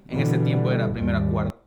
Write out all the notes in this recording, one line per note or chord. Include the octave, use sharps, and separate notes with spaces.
B2 D3 E3 G3
G#1 D#2 G3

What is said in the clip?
En ese tiempo era primero a, cuarto,